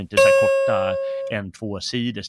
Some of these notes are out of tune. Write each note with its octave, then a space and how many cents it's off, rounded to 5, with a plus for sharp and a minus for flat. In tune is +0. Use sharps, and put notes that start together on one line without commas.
C#5 -35